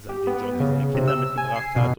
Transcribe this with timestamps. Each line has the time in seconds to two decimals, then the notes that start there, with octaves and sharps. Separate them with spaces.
0.09 G4
0.27 B3
0.60 C#3
0.95 C3
1.08 E6
1.38 G#5
1.56 C7
1.76 B2